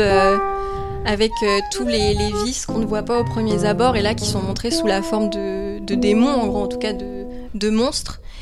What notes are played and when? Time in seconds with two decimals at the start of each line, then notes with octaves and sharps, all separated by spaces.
0.10 G4
1.31 A#5
1.46 C6
1.59 G#5
1.74 G4
1.85 D5
1.99 G5
2.16 G#5
2.30 G#4
2.69 G#2 E3 C4
3.15 G2 C3 A#5
3.50 D3 F3
3.84 D#2 G#2
4.22 F2 A#2 G#3
4.71 E4
5.92 B3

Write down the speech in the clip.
Euh, avec euh, tous les, les vices qu'on ne voit pas aux premiers abords et là qui sont montrés sous la forme de, démons, en gros, en tout cas de, monstres.